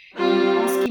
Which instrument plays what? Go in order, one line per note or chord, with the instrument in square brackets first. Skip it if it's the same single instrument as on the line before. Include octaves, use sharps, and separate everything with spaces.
[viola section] G3 C4 F4